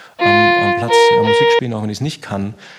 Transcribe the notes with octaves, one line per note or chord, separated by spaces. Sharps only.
F4
A#4
A#4